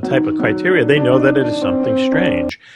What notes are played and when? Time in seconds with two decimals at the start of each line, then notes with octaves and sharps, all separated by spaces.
0.03 F#3
0.11 D#3
0.40 F#3
0.68 D4
0.97 D4
1.13 D4
1.18 D#4
1.40 D4
1.61 C4
1.83 C4
2.12 D4